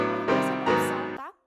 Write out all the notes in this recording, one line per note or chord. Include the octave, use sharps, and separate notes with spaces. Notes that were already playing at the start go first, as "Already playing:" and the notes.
Already playing: A2 F#3 B3 D4
C3 D#3 G3 C4
G#2 D#3 F#3 B3 A#5